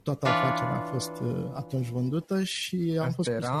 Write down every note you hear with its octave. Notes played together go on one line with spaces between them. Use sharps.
E3 D4 F4 B4 C#5 D5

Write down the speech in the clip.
toată afacerea a fost uh, atunci vândută și am Asta fost era...